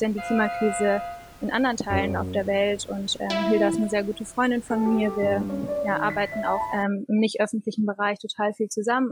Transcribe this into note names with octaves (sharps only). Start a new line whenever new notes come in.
G#4 B4 C5 F5
F#2
E4
A4
G4
G2
C#4
D5
D#3
B6
E5
A5
B5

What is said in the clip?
denn die Klimakrise in anderen Teilen auf der Welt. Und ähm, Hilda ist eine sehr gute Freundin von mir. Wir ja, arbeiten auch ähm, im nicht öffentlichen Bereich total viel zusammen.